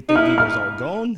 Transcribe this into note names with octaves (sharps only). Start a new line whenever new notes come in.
D#4
E4 F6
F6